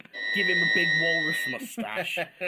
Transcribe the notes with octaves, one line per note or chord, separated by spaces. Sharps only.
A#6 B6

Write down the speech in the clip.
Give him a big walrus mustache.